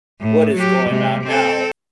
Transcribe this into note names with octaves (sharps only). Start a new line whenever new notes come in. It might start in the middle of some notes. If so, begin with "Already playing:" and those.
A2
F#3 G4
C3 G#3
C4 A4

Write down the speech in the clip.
what is going on now.